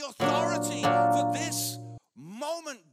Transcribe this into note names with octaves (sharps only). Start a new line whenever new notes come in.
A#2 F#3 A#3 D4
A#2 F#3 A#3 D4